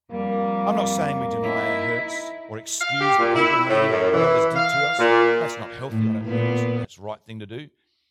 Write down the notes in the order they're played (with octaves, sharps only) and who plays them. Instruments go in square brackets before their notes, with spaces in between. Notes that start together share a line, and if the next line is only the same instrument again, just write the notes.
[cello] F2 G3 [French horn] A#3
[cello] D#4 E4
[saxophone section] F5
G4
A#2
E4
A2
F#2
E3
F5
A#2
[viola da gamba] A2
A#2 B3